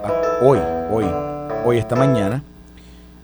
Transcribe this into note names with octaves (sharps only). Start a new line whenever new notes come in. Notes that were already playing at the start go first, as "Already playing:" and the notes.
Already playing: G#2
E3
A4
E2
D3
A2
E3 A4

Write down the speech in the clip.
hoy, hoy, hoy, esta mañana,